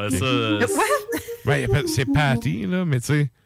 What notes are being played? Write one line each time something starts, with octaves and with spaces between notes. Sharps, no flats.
C4
C#4
D#4
G4
G#4
A#4
A#4
G#4
G4
F4
D#4
C#4
A#3